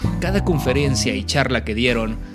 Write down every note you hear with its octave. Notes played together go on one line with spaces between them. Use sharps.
G#2 E3 F#3
B1
A1
E2
G#2
C4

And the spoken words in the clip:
cada conferencia y charla que dieron